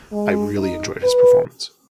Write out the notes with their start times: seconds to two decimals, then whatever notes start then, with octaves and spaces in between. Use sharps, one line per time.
0.12 G#3
0.58 D#4
1.03 B4